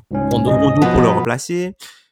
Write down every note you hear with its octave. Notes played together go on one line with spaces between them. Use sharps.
C#2 G#2 C#4
D#5
B2 F3 B3 B4